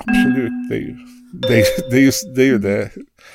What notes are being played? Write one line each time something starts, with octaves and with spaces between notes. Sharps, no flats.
B3
C5